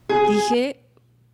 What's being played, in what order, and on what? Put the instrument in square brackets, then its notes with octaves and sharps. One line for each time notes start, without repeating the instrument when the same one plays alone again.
[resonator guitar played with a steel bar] G#4